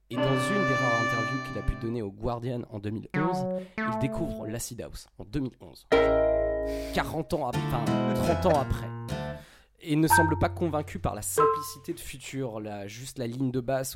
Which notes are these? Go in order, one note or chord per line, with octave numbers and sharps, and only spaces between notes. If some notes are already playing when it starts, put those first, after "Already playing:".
C3 D4 D5
F#3
A3
A1 C#4 E4 G#4 A#4 D#5 G5 C6
D3 A3 E4 F4 A4
B2 G#3 E4 F#4 C5 D#5
F2 E3 F3 E5 G#5
A#2
D2 D3 A3
F#2 A5 A#5 G6
A4 C6 E6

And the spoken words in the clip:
Et dans une des rares interviews qu'il a pu donner au Guardian en 2011, il découvre l'acid house en 2011, genre 40 ans, ap- enfin 30 ans après. Et ne semble pas convaincu par la simplicité de Future, juste la ligne de basse